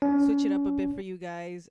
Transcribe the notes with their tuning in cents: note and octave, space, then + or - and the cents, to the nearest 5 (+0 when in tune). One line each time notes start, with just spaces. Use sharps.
C#4 +35